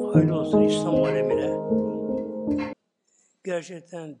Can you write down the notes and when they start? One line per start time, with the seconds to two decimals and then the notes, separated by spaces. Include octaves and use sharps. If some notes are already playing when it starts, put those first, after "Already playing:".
Already playing: G#3 B3
0.15 D#3
0.53 G#3
0.92 C4
1.31 A#4
1.70 A3
2.09 C4
2.47 D4